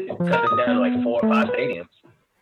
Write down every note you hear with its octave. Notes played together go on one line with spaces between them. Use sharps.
F3
A#4
D#6
B3
A3
B4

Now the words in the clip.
cut it down to like four or five stadiums.